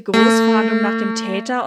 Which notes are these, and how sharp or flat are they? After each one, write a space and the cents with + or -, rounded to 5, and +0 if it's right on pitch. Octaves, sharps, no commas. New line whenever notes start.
A3 +40